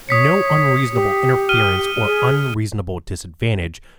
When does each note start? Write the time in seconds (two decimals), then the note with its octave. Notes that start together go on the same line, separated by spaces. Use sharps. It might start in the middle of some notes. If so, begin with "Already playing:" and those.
0.09 C#5 D#6 B6 C#7
0.93 G4
1.49 F6 D#7 G7
2.05 G#4